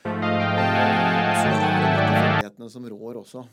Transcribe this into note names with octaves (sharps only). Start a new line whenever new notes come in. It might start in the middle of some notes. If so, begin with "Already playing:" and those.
G#2 F3 A3
D#5 F5
F5 G5
G5 A5
F#5 G#5
G5 A5
G#2 D#3 F#3 A3 G5 A5
F#5 G#5
E5 F#5
D5 E5
D#5 F5